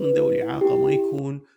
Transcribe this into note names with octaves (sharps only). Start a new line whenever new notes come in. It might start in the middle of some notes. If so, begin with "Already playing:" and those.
Already playing: B4
E4
E4
G4
E4